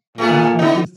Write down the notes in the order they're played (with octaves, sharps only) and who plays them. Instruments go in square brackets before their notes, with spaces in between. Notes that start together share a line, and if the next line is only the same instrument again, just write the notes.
[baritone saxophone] A#2 [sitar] A3 B3 G#4
[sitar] C#3 B3 [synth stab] D#4 E4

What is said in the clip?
uh, I've just